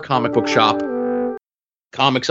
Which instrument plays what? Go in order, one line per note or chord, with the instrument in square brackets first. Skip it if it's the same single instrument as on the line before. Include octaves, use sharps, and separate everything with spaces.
[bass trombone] D4 [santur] A4
[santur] G4
A4
G4
[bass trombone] B3